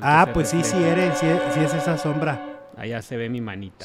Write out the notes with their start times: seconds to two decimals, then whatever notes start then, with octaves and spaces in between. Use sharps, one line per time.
0.21 D4 C5 C#5 F#5